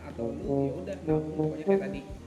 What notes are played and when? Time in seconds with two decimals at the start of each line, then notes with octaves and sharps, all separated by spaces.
0.18 A#2
0.48 C#3
1.07 D#3
1.37 D#3
1.67 G3